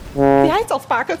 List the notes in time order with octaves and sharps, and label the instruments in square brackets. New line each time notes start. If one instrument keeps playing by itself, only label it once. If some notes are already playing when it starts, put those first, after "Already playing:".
[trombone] C#3